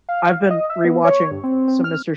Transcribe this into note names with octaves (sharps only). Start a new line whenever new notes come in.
F5
D#5
E5
B3
C#5
G2
C4
C4
F6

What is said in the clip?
I've been rewatching some Mr.